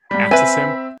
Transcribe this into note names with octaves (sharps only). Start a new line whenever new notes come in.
G#2 G3 B5
C4 B4 E5 G#5